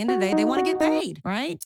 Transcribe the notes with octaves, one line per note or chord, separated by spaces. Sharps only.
F#4
D#4
F#4
D#4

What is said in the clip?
end of the day, they want to get paid, right?